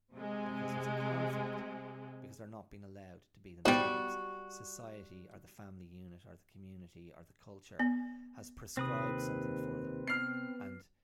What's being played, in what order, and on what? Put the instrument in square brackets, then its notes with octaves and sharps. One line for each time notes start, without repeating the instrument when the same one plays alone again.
[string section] C3 G#3
[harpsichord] G#2 B2 E3 [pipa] G3 F#4
[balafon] B3
[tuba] D#2 [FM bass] C3 [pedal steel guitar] C4 B4 D#6
[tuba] B3 [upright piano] F6 C7